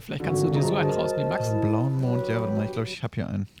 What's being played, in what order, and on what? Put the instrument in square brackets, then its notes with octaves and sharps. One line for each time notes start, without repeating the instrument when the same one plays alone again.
[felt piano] G#1 D3 [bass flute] F#4
[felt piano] G2 G#4 A#5 [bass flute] F4 [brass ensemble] C5 D#5 A5
[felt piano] F#4 [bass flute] A#4
[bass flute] E4
[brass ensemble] G1 G4 B4 [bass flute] F#3